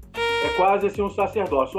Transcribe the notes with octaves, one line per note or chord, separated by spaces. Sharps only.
A#4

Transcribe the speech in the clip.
é quase assim um sacerdócio.